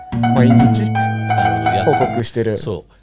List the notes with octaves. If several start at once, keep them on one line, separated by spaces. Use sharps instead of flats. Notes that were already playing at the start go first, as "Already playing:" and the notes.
Already playing: F#5
A#2
F#5
A#2
G#2 F5
A2 F#5
G5
F#5
G5
F#5
F#5
F#5
A2 F5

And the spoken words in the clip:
毎日なるほど。やって報る。告してるそう。